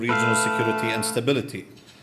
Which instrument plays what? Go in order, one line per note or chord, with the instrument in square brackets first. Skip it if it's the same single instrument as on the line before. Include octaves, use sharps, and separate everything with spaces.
[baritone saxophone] A3 [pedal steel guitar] B4 E5 F5